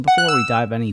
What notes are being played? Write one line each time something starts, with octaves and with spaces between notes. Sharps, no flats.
F#5
F#6
E6